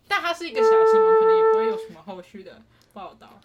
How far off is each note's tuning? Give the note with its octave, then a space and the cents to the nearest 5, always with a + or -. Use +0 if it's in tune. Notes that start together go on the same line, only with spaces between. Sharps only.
A4 +10